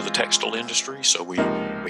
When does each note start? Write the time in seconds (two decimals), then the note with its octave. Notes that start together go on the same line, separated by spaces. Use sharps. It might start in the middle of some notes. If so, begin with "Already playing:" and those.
Already playing: E3 G#3 C4 F4
1.37 C#2 C3 F3 A#3 D#4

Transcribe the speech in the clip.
the textile industry, so we we